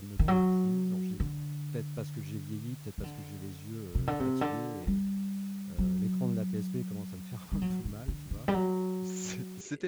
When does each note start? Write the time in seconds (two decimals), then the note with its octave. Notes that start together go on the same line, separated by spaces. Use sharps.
0.19 D#3
0.28 F#3
1.20 D3
2.98 D#3
3.04 D3
3.95 C3
4.07 D3
4.20 C3
4.41 D3
4.87 G3
5.78 F#3
7.52 G3
7.62 F#3
7.85 D3
8.08 D3
8.31 D3
8.48 G3
8.54 F#3